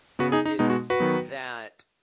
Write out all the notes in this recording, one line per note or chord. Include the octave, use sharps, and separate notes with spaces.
C#3 B3 F#4 B4
D#4 G#4
D#4
B2 G#3 B3 D#4
F#4
F#4 B4
D#3 F#3 B3